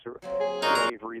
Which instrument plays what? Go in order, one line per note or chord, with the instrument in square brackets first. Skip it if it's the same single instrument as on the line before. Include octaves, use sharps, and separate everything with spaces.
[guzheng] F#3 A#3 C4
[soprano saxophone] G#4
[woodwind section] A#2 F#4 A#4 [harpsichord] D#4
[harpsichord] A#5